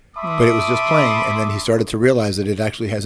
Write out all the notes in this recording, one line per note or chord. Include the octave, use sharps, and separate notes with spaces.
E5 A5 B5 C6 D6 D#6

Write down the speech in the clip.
Hmm. but it was just playing, and then he started to realize that it actually has